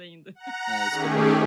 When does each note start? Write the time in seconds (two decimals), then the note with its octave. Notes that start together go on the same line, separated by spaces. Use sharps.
0.35 F#5 A#5
0.91 D#3 A3 C#4 G4 G#4